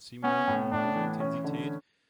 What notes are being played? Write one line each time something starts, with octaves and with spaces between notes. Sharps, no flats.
B3 C#4
A2
A2 D4
E3
C#4
D3